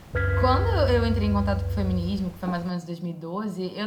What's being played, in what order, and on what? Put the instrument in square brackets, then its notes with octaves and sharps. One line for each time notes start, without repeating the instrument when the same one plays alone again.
[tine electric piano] C#2 F#2 B4 F6 G#6 B6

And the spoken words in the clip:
Quando eu entrei em contato com o feminismo, que foi mais ou menos 2012, eu